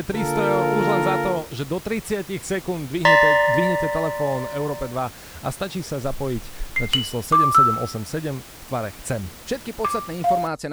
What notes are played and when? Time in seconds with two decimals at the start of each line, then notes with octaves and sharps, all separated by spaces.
0.14 D3 A#3 F4 A4 A#4
3.05 D5 A#5 C6 A6 B6
6.76 C7
6.93 F#7
7.32 D6
7.55 E6
9.85 D6
10.24 F5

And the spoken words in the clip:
300 eur už len za to, že do 30 sekúnd dvihnete, dvihnete telefón Európe 2 a stačí sa zapojiť na číslo 7787 v tvare chcem. Všetky podstatné informácie